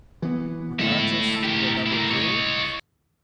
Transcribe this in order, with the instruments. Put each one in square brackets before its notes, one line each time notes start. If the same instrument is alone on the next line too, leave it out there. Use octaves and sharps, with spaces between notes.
[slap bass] E3 B3
[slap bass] A2 D3 G#3 [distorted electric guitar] E4 A4
[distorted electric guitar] G4 A#4
A#3 E4
C#5 D#5